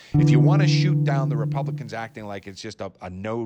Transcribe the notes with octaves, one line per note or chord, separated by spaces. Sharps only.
D3 E3